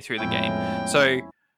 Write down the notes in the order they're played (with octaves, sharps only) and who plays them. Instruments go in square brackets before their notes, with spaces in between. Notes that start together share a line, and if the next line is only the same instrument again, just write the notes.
[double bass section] F2 A2 B3 [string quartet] G#3 [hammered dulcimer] C#4 E4 E5 [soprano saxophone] G5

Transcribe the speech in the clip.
through the game. So